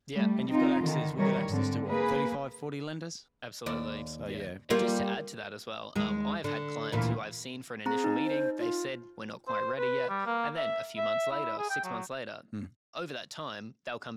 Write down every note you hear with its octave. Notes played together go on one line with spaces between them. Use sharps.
G3 A3
C4 D#4 F4
D3 D#3
D#3 E3 G3 A#4 C#5
G#2 D3 C4
A#3 G#4 B4
D#2 D5
G3 A#3 F4
D#2 G#3
D3
D2 A#2 E3
C4 G#4 A#5
D#4
C5
F4
C5
B4
G3
A#3
E5
E5
E4
G#4
G5
F#3